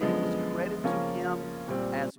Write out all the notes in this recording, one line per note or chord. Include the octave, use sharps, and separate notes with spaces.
F#2 D3 F3 G#3 B3
C#3 F3 A#3 C#4 F4
A#2 G3 C4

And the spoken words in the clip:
and it was credited to him as